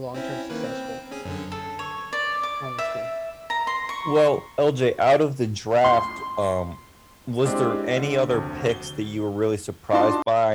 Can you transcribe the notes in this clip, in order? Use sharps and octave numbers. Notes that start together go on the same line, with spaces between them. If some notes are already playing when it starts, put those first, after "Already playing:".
C4 C#4 E4
D#3 A#3 B4
C4
C#4 G#4 G#5
F#2 D3 C#4
A4
C#5
D5
D6
E5
A#5
C6
C#6
C6
G#3 C4 D4 E4 G4
D3
F1 D2
G7
D4 D#4 F4 F#4 A5 C6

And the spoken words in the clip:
long term successful on this team. Well, LJ, out of the draft, um, was there any other picks that you were really surprised by?